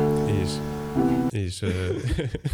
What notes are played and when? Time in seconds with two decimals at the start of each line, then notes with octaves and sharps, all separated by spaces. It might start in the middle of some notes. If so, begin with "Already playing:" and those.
Already playing: D2 D3 A3
0.95 C3 E3 B3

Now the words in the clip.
és, és